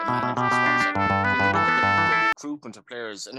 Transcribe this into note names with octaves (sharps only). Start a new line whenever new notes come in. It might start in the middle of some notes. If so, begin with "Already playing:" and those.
Already playing: E4
B2
B2
B2 G4
B2
D4
D4
G2 A4
G2
B3 B4
G2
E3 A4
B3
G2
E3
E4